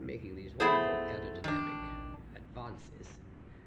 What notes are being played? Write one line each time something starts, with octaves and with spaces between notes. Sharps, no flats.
A3 B3 E4 G#4 C5
D#3 D4